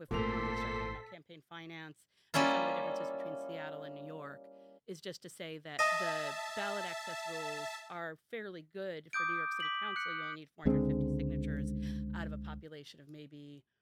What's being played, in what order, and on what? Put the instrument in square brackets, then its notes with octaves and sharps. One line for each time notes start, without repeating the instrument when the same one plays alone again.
[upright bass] G#1 A3 [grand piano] A#2 A#3 F7 [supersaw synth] A4 B6 [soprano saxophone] C5
[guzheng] G3 A#3 C#4 E4 F4
[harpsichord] D#5 [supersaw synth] E5 A5
[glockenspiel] D6 D#6 G6 D7
D6 B6 F#7
F#6 C#7
[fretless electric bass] C#2 D3 G#3 C4